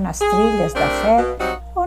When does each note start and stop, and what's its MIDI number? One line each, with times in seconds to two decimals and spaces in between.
0.21 0.68 68
0.75 1.07 57
0.75 1.07 60
0.75 1.07 62
0.75 1.07 67
0.75 1.07 70
1.18 1.32 47
1.39 1.52 54
1.39 1.52 55
1.39 1.52 60
1.39 1.52 63
1.39 1.52 66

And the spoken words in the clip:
nas trilhas da fé o